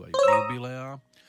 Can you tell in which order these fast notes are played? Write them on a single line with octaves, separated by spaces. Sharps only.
C5 C#5 E6 A#5 D#6